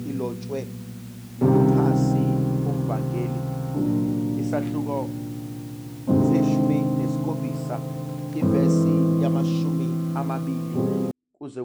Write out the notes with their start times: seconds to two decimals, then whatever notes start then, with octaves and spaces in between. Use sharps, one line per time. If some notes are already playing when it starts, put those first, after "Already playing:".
Already playing: B1 A#2 G3 B3
1.41 C#2 C3 D#3 G3
3.74 A#2 F#3 A#3 D4
6.07 D2 C3 D#3 G#3 C4
8.41 A2 E3 G#3 C4
10.74 B2 G3 C4 F4 G#4